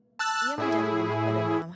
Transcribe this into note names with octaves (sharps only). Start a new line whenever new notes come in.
A5 E6 F#6
A2 E4 G#4